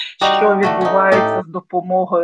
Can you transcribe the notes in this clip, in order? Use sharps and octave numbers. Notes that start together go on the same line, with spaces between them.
G3 D#4 F#4 F5
D3 A3 F#4
C#4 D#4
A2 D#4 G4 A4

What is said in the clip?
що відбувається з допомогою.